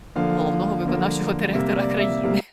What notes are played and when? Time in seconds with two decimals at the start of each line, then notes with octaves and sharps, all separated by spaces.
0.16 D3 F3 A#3 F5
0.85 D3 F3 A#3
1.53 C3 G3 A#3 E5
1.76 D5
2.00 E5
2.23 C3 G3 A#3 F5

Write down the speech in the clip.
головного виконавчого директора країни.